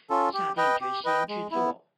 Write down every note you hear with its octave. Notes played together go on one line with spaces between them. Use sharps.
C#4 F4 A4
G4
B4 D#5 G5
G4
B4 D#5 G5
G#3
B3 E4